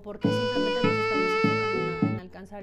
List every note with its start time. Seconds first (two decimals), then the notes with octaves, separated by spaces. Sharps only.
0.24 A2 B4
0.54 F#3 D4
0.84 A2 A4
1.13 F#3 D4
1.44 A2
1.73 E3 B3 F#4
2.02 A2